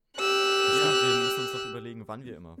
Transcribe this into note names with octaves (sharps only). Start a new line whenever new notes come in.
G4 E6 F#6